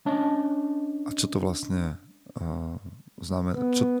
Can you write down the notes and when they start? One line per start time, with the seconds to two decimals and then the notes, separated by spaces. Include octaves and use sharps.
0.06 C#4 D4 C#5 D#5 A5
3.55 B3